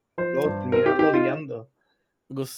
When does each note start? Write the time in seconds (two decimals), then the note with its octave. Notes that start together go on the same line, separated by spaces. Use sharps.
0.18 F3 C5
0.45 G2
0.72 C4 A#4
0.86 G4
0.99 D#4 G4
1.14 F4